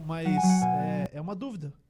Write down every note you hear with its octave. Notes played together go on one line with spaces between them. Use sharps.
F#3 F#5
G#5
F#3
F#5
B2 G#5
B3